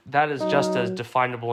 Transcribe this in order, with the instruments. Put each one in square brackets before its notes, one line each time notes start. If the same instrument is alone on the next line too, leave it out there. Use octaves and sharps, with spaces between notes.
[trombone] F#3 [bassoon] D#4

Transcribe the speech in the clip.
that is just as definable